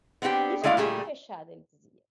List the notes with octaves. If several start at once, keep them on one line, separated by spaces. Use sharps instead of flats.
B3 C4 D4 F#4 G4
G#3 A3 E4 D5 E5 F5
A#2 G3 A3 G#4